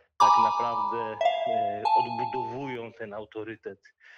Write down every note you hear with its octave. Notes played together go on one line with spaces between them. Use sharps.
G#5 A#5 B5 D6
E5 F5
G#5 A5